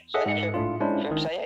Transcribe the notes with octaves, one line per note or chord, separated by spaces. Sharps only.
G#4 A4 D#5 E5 F#5
G#2 C#7
A2 A3 D4 F4
G#3 C#4 D4 E4 C5
D#3